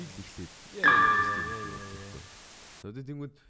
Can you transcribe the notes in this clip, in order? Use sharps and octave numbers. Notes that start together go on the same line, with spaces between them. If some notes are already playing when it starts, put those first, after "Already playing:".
D6 G#6 A6